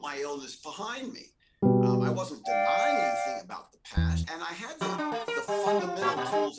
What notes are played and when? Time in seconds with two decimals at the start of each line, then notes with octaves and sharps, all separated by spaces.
1.62 B2 G3
2.45 D5 F5 G5
3.97 E2
4.81 F3
4.98 D4
5.12 A3
5.28 A#4
5.48 G3
5.66 G3
5.79 F4
6.02 A2
6.17 A#2
6.32 G3